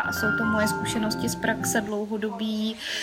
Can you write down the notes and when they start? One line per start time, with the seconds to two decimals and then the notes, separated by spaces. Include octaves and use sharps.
0.03 F2 F6
0.16 G6
0.23 D3 G3 F6
0.43 F2 C6
0.62 D3 G3 A5
0.82 C2
1.01 C3 F3
1.21 C2
1.41 C3 F3
1.60 C2 G5